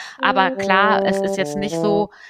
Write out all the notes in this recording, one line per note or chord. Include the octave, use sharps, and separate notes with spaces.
C4
G3
D3
E3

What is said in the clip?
Aber klar, es ist jetzt nicht so,